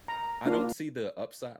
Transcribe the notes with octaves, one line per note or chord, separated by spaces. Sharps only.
A#5
A#3 D4 F4 F5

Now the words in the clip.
I don't see the upside.